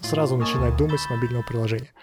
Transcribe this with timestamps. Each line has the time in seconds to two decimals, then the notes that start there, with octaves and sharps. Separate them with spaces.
0.04 A2 F4
0.40 A#3 C#5 D#5 G#5 A5
0.59 D2
0.89 B5 E6 G6 A6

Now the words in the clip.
сразу начинать думать с мобильного приложения.